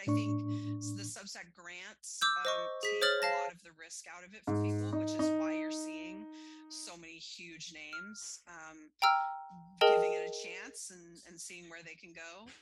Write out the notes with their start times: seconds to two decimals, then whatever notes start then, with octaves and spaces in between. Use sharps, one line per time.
0.07 A2 D4 C#6
2.21 D6 E6 G6
2.45 C5 D#5 C#6
2.83 G#4 B6
3.01 C5 C#5 D#6 F6 A6 F#7
3.22 F5 A5 A#6
4.47 G#2
4.93 D#4
5.19 D#4
7.93 F6
9.02 G5 A#5 E6 F6
9.81 G#4 A#4 D#5 G5 A5